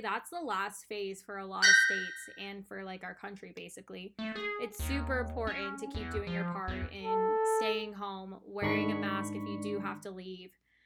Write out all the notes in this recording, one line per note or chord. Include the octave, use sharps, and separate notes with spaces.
F#6 G6 A#6 B6
A3
G#4
D#2
C#4
E2
F3
E2
A4
G#2 D#3 D4 B5 C#6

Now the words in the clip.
that's the last phase for a lot of states and for like our country basically it's super important to keep doing your part in staying home, wearing a mask if you do have to leave.